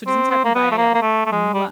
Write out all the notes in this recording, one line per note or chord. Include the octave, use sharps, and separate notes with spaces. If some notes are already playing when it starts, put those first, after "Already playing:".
C4
C4
A#3
B3
A3
A#3
A#3
A3
A3
G#3
G3